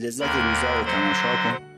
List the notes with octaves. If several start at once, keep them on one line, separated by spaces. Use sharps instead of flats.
D#2 D3 A#4 B5
D3 F#3 C5 C6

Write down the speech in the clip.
لذت روزا رو تماشا کن.